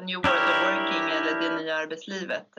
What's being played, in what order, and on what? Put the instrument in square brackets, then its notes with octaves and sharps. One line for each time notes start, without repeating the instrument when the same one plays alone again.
[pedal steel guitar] D4 E4 G4 A#4 C#5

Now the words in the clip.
New World of Working eller det nya arbetslivet.